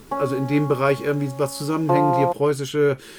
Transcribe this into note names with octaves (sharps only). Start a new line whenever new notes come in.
C#4
F3